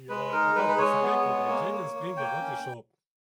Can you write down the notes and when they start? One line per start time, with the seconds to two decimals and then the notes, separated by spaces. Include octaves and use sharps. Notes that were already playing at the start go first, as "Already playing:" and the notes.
0.09 G#3 B4
0.32 D#4 A#4
0.55 G#3 B4
0.69 B4
0.78 G#3 C#5
1.02 B3
1.24 G#3
1.48 A#3
1.71 A#3
1.94 A#3
2.17 A#3 G5
2.41 C#4